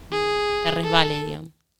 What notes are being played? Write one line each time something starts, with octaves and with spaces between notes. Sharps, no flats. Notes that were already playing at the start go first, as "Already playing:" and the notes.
G#4
A4